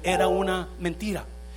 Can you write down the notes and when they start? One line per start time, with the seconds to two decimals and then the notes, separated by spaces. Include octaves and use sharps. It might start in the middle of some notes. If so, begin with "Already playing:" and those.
0.07 F#5
0.11 G5
0.16 A4
0.20 D5